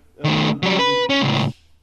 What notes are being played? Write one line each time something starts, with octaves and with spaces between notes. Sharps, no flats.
D#3 A3
F#3 G3
B4
C#4
C#2 A2